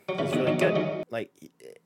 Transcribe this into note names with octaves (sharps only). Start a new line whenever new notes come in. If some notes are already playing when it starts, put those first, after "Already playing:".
F#3
C#3 E3
B2 D#3
D#3 F#3
E3 G#3
D#3 F#3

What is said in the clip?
he's really good. Like